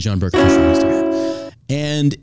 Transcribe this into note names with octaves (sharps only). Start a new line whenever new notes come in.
C#4 E4 F#4